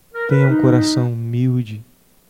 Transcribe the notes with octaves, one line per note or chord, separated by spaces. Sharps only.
A#4
B4
D#4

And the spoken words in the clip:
tenha um coração humilde